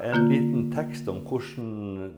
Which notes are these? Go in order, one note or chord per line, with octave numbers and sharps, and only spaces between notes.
D3 A#3 F4 G6